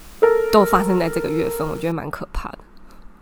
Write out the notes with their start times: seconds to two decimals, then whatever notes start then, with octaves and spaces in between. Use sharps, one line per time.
0.22 A4 A#4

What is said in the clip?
都发生在这个月份，我觉得蛮可怕的。